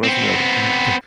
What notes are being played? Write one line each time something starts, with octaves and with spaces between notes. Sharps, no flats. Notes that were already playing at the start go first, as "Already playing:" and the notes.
B3 C4